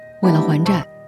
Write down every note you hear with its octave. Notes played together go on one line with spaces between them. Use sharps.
G3 A3 B3 D4 E4 G4
B1 C5 A5 C#6 E6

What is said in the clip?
为了还债